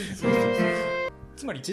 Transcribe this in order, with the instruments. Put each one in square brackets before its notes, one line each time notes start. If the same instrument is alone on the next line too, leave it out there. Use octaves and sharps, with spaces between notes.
[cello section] G3 A#3 [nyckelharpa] C5
[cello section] F3 A3